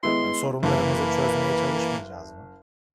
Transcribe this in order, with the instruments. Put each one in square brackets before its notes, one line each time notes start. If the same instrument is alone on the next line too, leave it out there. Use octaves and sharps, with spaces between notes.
[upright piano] G#3 B3 E4 [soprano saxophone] C6
[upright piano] F#1 [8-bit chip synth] E3 A#3 [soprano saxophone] B4